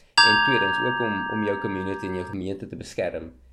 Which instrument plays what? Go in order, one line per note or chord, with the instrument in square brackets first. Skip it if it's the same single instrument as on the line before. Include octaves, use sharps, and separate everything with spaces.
[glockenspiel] A#5 D6 G6 G#6 F7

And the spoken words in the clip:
en tweedens ook om om jou community en jou gemeente te beskerm